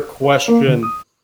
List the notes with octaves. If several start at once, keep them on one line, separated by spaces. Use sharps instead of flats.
B4
A#3
D3
D#6